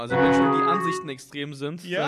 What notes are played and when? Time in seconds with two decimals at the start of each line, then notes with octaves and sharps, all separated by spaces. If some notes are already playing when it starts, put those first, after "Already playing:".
0.10 C#3 F#3 C#4 F#4 B4
0.43 G#4
0.67 G#4
0.74 F#4